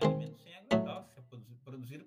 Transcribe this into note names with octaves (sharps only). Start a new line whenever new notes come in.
D#3 G#3 C4
A2 F#3 A3